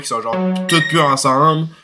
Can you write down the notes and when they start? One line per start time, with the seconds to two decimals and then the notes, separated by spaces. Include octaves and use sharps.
0.33 F#3
0.69 A#6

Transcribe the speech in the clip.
qu'ils sont genre toutes plus ensemble.